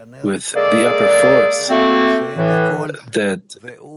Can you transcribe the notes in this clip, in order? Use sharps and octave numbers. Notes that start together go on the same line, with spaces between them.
G#3 A#3 G#4 A4 D5
A3 A#3 C4 F#4
A2 E3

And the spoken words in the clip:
with the upper force that